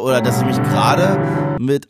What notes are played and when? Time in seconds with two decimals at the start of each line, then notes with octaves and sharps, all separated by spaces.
0.09 F#3 A3
0.20 A2
0.24 G2 B2
0.41 A2 C3
0.56 B2 D3
0.71 D3 F#3
0.87 D3 F#3
1.02 E3 G3
1.19 E3 G3
1.34 D3 F#3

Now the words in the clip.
oder dass ich mich gerade mit